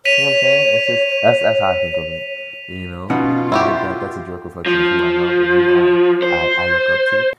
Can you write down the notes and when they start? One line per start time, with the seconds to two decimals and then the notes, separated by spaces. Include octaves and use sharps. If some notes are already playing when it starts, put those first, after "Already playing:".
0.05 C#5 B6 D#7 F7
3.10 B2 C#4 D#4 F4 F#5
3.52 E4 F#4 G4
4.66 F3
6.22 C5